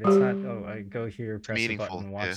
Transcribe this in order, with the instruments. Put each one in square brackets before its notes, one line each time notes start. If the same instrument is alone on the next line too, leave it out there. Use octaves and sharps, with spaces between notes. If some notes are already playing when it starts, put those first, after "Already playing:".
[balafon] G3 G4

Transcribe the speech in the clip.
It's not, oh, I go here, press a button, watch Yeah.